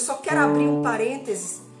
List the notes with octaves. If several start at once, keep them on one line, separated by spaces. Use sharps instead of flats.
D3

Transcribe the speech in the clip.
só quero abrir um parênteses: